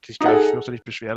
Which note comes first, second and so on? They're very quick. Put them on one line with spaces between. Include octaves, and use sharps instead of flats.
D#4 D#5 F#5 A4 G#4